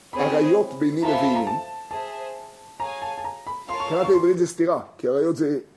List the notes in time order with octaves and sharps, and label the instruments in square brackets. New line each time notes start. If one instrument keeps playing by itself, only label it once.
[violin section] C4 E4 G#4 C#5 [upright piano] B5
[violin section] C4 F4 A4 C5 E5 [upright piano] A#5
[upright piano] B5
B5
A#5
A5
[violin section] G#4 C5 E5 [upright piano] A5
[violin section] G#4 C#5 F5 G#5 [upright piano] A#5
[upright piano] A5
A5
A#5
B5
[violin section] F4 A#4 C#5 F5 A5 [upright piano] C6
[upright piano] C#6
C#6
C6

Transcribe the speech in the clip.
עריות ביני לביני. מבחינת העברית זה סתירה, כי עריות זה